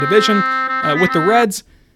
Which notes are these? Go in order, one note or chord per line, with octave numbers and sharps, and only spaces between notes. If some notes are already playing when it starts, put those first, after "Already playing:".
Already playing: C4
C4
C4
B3
C4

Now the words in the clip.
division. Uh, with the Reds,